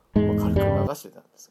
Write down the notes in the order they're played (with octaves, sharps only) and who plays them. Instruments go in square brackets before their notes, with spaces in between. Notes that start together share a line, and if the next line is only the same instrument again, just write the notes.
[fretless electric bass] E2 G#2 G#3
E2
G2 G3
C#3